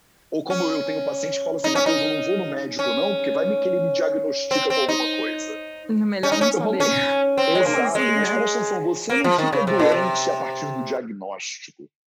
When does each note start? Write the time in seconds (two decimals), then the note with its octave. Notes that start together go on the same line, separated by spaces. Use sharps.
0.50 C#4
1.64 D#4
1.75 C#4
1.86 D#4
2.79 C#4
4.51 C4
4.70 C4
4.89 D#4
6.23 C#4
6.32 D#4
6.41 C#4
6.80 C#4
7.38 C4
7.55 G#3
7.66 A#3
7.95 G#3
9.10 A#3
9.24 F3
9.38 D#3
9.52 C#3
9.67 C3
9.79 A#2
9.92 C3